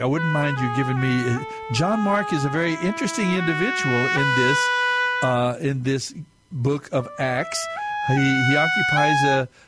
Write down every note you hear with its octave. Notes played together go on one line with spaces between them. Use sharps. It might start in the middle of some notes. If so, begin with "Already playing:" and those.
B4
G#4
F#4
A4
G#4
E4
F#4
B4
D5
E5
G#5
F#5
G#5